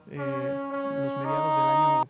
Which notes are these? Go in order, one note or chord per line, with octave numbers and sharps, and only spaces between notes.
C#4
C#4
D#4